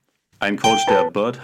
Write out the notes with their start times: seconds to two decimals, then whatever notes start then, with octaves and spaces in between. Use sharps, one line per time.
0.64 G5
0.87 B4 A5